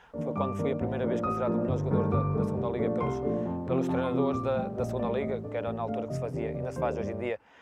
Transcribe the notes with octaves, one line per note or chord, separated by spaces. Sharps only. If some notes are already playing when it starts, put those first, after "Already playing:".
D#3 A#3 D4
G2 D6
D#3 A#3 D4
A1
A2 F3 A#3 D4
A1 D#6
A2 F3 A#3 D4
G1
G2 D#3 A3
G1 D6
G2 D#3 A3
C2
A#2 F3 A3 D4
C2 C6
A#2 F3 A3 D4
F2
C3 F3 C4
F2 A5
C6
C3 F3 C4
D6
A#1 D6
A2 G3 G5
A#1 D#5
D#5
A2 G3 D5
A1 D#5
A2 A3 D4 D5
A1
A2 A3 D4 F5
F1 D#5
D#2 D#3 A#3 D4
F1 D5
D#2 D#3 A#3 D4 C5
G2 D5